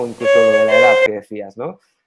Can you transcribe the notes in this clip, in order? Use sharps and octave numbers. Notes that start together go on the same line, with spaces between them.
C#5
C5